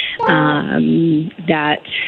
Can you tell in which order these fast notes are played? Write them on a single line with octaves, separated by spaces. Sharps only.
A#4 A4 C5 C4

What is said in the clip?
um, that